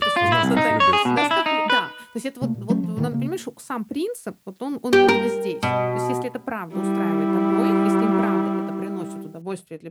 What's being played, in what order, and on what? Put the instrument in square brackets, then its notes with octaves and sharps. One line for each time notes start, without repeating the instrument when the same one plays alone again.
[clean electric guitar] D5
F4
E4
C2
D#4
C#5
G#4
B2
D4
E4
D#4
B4
[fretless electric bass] C3 A3 A#3
A#2
F#3 A3 C#4
F3
A2 D3 D#3 A#3
C#3 A#3
[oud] G4
A#4
B2
[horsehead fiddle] G3 E4